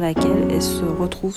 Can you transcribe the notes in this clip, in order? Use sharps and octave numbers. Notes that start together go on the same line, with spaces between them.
E2 F#3 C#4 F#4 C#5